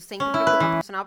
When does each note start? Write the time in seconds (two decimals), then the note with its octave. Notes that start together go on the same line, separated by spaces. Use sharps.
0.20 C#4
0.34 E4
0.47 B4
0.60 E3